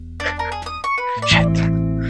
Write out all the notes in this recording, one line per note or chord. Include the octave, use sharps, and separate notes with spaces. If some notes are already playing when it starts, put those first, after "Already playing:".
D4
A#4
G#4
D#6
C#6
B4
D5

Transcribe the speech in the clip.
Shit.